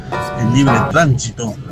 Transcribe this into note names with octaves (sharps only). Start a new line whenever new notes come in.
F#4 A#4 B4 D5
F#2 D3 A#3 C#4 F#4 G#4 C#5